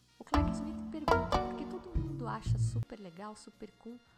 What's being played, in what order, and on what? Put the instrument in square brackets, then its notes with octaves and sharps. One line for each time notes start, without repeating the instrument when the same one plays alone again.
[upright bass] C2 F2 [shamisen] D4 E4
[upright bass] A3
[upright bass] F#1 F2 [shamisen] E4 A#4
[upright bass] F#3 A#3 [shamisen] F#4 D5
[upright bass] C#3 E4
A1 A#2